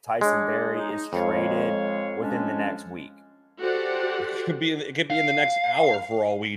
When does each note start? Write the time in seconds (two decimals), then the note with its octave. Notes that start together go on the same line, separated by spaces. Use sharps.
0.21 G#3 D4 C#5
0.74 D#4
1.13 F2 G#3 C#5 F5
2.20 G#3 C#4 D4
3.59 F#4 G4 A4 C5 D5 F#5
5.10 F5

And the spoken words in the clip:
Tyson Barrie is traded within the next week. It could be in, it could be in the next hour for all we